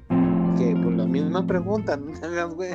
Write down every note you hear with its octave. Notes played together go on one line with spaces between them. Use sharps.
A2 F3 C4